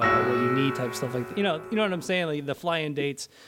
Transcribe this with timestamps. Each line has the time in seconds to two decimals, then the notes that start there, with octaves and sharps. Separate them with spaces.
0.02 A2 G#3 F#4 E6 A#6